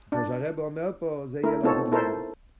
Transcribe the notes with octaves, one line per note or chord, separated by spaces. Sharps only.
D4
A3 E4 A#4
B3 C4 D#4 F4 A4 C#5
E4 A4 A#4 C5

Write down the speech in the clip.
כמו שהרב אומר פה, זה יהיה לא סדלובי.